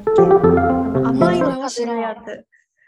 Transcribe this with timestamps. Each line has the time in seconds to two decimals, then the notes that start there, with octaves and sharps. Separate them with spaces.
0.07 A4
0.18 F3 G4
0.31 G4
0.44 F2 A4
0.57 F5
0.70 C4
0.95 C3
1.21 F3 E5
1.41 C5